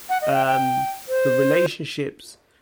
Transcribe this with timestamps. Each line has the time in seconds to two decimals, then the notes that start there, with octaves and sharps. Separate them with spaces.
0.09 F#5
0.22 D#5
0.34 G5
0.46 G5
1.08 C5